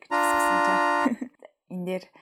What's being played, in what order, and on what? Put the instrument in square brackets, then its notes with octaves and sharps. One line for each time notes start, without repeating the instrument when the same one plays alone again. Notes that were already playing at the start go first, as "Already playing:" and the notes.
[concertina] D4 F4 A#5